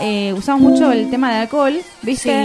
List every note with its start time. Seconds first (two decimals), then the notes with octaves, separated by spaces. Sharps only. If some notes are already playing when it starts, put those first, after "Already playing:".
Already playing: G#5
0.60 C4 E4